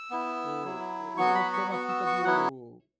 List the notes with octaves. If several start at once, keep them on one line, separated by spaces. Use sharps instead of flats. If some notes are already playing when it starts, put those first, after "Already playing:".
Already playing: E6
B3 E4
F#3 E4
F#3 B3 F#4 C#6
B5
C#6
B3 F#4 C#6
E6
C#6
F#3 B3 E4 F#5